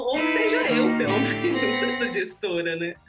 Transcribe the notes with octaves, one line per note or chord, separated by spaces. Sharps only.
D#4 E4 B4 E5
D#3 A#3
A2 D3 G4
B3 C4 A#6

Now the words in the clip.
ou que seja eu, pelo menos, essa gestora, né?